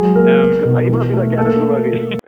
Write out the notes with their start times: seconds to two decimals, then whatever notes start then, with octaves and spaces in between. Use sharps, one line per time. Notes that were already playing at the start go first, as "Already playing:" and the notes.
Already playing: F#3 G#3 G#4
0.15 A#3 A#4
0.40 B3
0.65 B2
0.89 E3
1.13 A3
1.37 A#3 A4